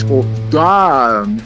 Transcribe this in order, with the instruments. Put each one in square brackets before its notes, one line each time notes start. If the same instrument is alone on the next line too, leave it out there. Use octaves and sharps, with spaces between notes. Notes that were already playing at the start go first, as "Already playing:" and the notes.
Already playing: [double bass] A2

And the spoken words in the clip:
Tipo, da.